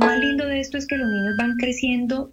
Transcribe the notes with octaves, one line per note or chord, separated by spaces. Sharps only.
A3 G#6
G#6
G6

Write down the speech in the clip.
más lindo de esto es que los niños van creciendo